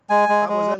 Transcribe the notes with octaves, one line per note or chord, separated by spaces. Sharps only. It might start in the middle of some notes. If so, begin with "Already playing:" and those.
G#3 G#5
G#3
G#3